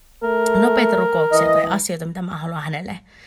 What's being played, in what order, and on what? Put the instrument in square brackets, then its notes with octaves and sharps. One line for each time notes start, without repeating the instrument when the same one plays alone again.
[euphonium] A3 [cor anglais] A#4
[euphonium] E3 [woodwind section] D#5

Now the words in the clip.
nopeita rukouksia tai asioita, mitä mä haluan hänelle,